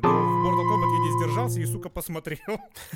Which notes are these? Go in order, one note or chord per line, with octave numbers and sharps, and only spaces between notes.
A#2 F3 G#4 A5 B5 C6 D6